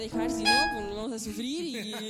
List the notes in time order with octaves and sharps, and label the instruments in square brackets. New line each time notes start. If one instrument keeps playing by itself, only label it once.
[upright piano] E3 A#3 E4
[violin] G#5